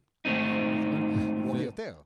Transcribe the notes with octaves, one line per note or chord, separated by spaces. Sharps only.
G#2 D#3 A3 C4 D#4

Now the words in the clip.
כל כך הרבה זמן. מילווקי ו- יותר.